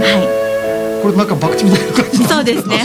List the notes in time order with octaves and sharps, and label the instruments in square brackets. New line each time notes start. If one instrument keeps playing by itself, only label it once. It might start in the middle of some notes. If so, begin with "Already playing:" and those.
Already playing: [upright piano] A2 A3 E4 [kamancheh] C#5
[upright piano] E3 A3 E4
[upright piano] A2 A3 F#4 [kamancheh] B4